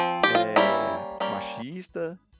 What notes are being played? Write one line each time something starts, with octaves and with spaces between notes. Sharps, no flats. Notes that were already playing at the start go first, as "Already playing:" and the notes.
Already playing: F3 C4
G4
F4
G3 A#3 C#4 E4
G3 A#3 C#4